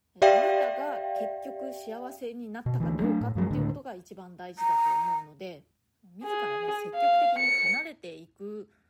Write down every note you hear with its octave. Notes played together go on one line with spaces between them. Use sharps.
G4 D5 E5 F5 G5
B2
D2 E3
F#3 A3 D4
A2
G2 F3 F#3 G#3
C#2 A2 D3
A#5
G#4
F5
C#7